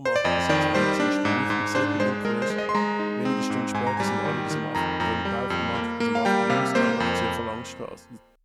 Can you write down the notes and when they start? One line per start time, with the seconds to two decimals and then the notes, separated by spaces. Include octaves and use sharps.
0.05 C5
0.16 D5
0.24 F2 D#5
0.49 D#3 D5
0.75 G3 C5
1.00 D4
1.25 G#2
1.50 G#2
1.75 D4 C5
2.00 G#3 C5
2.25 G#3 A#4
2.42 C5
2.50 G#3
2.58 D#5
2.69 C6
2.75 G#3 A#5
2.99 D#4
3.25 C4
3.50 G#2
3.74 G#2 G#5
3.87 A#5
3.97 G3 G#5
4.25 D#3
4.51 D#3
4.75 F2 A#5
5.00 F2 A#5
5.25 G3
5.50 F2
5.75 A#3
6.00 A#3
6.15 F5
6.25 G3 G5
6.50 C3 F5
6.75 A#3 C5
7.00 F2